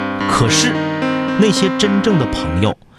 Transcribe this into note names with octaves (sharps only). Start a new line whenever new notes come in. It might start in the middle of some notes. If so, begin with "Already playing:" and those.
Already playing: G2 C4
G2
D#3
D#4
C4
C4
C4
G2
D#4
C4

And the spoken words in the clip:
可是，那些真正的朋友，